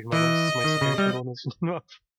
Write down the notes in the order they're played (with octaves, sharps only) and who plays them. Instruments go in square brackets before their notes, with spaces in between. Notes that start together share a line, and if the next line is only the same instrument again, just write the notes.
[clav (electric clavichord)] E3 [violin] D#5
[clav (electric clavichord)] D#3
C#3
G3